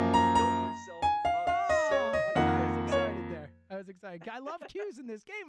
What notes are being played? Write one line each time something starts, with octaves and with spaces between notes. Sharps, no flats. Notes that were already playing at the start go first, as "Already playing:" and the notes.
Already playing: F#2 F3 A#3
A#5
A#5
G#5
F5
F5
D#5
C#5
D#5
F2 D#3 A#3 F#5
C#5